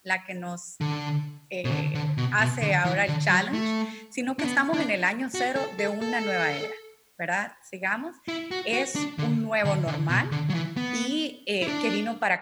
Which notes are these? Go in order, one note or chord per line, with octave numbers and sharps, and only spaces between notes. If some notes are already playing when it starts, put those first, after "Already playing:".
D3
B2
D3
D3
B2
B2
D3
E3
D3
F#3
A3
D4
B3
D4
F#4
A4
A4
A4
E4
F#4
F#4
D4
D3
D3
D3
B2
D3
F#3
E3
B3
E4
D4